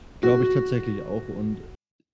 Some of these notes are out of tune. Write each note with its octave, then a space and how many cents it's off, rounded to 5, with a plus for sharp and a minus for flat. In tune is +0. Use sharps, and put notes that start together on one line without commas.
F#4 +5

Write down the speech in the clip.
glaube ich tatsächlich auch. Und